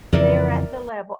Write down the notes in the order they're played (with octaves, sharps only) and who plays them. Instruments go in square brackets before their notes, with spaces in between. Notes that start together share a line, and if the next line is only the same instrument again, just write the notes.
[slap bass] F2 C#3 E3 [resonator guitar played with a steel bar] A#4 D5 E5